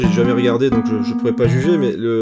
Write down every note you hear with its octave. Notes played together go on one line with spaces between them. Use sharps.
F3 G3
G#3 C4
A#3 B3
B2 E3
G3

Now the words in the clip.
j'ai jamais regardé, donc je, je pourrais pas juger, mais